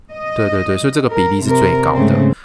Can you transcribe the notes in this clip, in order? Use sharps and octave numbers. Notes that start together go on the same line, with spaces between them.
D#5
A#4
C3 A#4
G#2 C#3 A3 C4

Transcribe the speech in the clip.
对对对，所以这个比例是最高的。